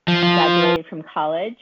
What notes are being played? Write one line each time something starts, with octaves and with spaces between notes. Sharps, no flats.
F3
F4